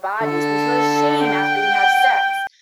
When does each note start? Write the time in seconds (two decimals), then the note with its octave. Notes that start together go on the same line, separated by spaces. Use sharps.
0.22 D3 A4
1.24 F#5 G5